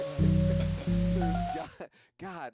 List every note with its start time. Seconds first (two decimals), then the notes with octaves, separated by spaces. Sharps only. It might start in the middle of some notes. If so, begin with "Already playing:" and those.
Already playing: C#5
0.19 G#1 F#2 D#3 F#3
0.87 G#1 G#2 F3
1.21 F#5
1.35 F5
1.49 F#5